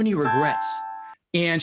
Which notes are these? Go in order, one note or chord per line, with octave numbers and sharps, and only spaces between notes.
G5 A5 C6 E6 G6 G#6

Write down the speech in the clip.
any regrets? And